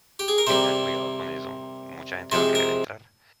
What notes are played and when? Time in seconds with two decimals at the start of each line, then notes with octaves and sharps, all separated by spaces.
0.19 G4
0.28 G#4
0.38 A#4
0.47 C3 G3 A#3 C5
2.31 C3 F3 G#3 C5
2.55 A#4